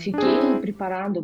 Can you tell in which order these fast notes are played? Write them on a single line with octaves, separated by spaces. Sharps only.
D4 G#4 C4 E4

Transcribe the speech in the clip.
fiquei preparando